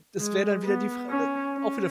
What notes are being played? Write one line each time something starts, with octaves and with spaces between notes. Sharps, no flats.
G#3
B3
C#4
C#4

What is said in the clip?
das wäre dann wieder die auch wieder